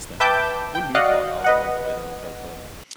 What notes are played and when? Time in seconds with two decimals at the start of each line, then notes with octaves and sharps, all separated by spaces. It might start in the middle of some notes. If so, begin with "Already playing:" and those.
0.20 B4 E5 G5 A5 D6 G6
0.75 G5
0.95 F#4 D5 D#5 F5 F#5
1.44 B4 D#5 F#5